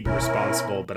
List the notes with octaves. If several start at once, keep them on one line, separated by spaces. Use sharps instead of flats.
B2 C#4 E4 A#4